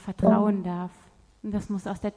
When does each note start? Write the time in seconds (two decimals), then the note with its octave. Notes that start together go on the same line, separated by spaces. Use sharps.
0.23 F#3 G3 A3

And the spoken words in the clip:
vertrauen darf. Und das muss aus der